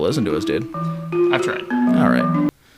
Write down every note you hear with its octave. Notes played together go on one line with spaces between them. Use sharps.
D#4
E4
E3
F4
F#4
B3
F#3
E3
D4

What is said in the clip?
listen to us, dude. I've tried. All right.